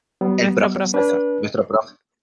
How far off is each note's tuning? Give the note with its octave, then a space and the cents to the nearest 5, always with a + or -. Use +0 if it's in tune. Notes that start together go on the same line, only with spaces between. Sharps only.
G3 -40 B3 +0
D4 -25 B4 -30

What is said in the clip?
El Nuestro profe, profesor. nuestro profe